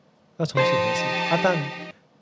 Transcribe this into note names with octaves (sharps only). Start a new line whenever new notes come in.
F3 D#4 G4 C5 A5